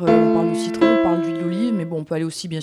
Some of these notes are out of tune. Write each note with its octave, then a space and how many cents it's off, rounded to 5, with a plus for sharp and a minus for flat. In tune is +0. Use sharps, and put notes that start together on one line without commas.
A3 +0 F4 -40
E4 +5 C5 +25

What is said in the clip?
on parle de citron, on parle d'huile d'olive, mais bon, on peut aller aussi, bien